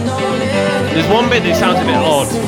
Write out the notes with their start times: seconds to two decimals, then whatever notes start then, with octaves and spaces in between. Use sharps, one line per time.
0.18 A3 G4
0.49 C#5
0.53 G3 B4
0.87 A3
1.50 E5
1.57 D5
1.74 F#5
1.86 B5
1.91 A5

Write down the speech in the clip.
There's one bit that sounds a bit odd,